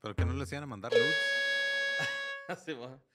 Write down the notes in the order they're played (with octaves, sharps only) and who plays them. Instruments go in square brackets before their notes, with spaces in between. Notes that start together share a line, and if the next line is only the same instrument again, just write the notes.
[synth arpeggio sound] F2
[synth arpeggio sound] A4 A#4 [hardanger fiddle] C#5